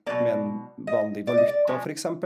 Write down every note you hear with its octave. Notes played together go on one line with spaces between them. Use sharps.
B2 F#3 A#3 D5
D#5
D5
D#5
D5
F3 G#3 C#4